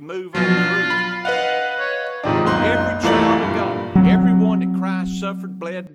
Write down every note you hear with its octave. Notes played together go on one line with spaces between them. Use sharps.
B2 F3 F#3 F4
D4
B5
B4 D#5 F5 F#5
C#5
G#2 C3 D#3 F3 D4
F#1 B1 A#3 D#4 C6 F#6
C2 E3 A3 A#3 D5 F#7
G2 A#2
F#3 C4